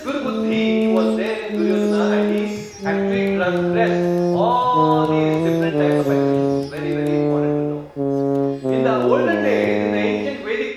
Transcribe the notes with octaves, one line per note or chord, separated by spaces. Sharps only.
A3
G#3
G3
F3
D#3
D#3
E3
D3
C#3
D3
C#3
C3
B2
G#2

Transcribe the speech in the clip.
Durbuddhi was there in Duryodhana and he actually transgressed all these different types of aggressions. Very, very important to know. In the olden days, in the ancient Vedic